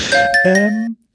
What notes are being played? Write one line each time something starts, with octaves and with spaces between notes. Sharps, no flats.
C#5 F5 G6
A6
A#6